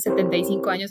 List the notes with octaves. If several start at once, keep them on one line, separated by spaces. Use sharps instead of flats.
C4 E4 G4 A#4 C5 C#5